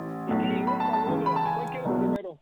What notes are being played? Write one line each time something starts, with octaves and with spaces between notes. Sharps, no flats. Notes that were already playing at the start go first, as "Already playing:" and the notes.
Already playing: A1 E3
B1 A2 F#3
B5
A5
A5
C#2 C#3 E3
B5
A5
G#5
E1 E2 B2 F#3